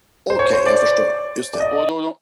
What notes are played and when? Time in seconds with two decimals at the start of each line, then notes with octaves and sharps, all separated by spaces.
0.30 C5
0.39 C#5
0.53 C5
0.66 D5
1.53 D5
1.60 D#5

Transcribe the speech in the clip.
Okej, okay, jag förstår. Just det. Och då,